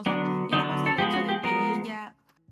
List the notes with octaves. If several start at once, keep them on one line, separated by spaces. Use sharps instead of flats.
D3 F#3 B3 D4
D3 F#3 B3 D#4
D4
A4
F3 G#3 B3 G4
F#4
G4
F3 G#3 B3 A#4